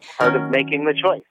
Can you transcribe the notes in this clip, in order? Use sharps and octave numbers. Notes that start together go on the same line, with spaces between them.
D#3 F#3 C#4 A#4